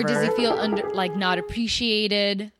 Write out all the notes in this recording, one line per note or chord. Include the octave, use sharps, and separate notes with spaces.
A4 B4
A4 B4
G#4 A#4
G4 A4
G#4 A#4
G4 A4
G#4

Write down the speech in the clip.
Or does he feel under like not appreciated?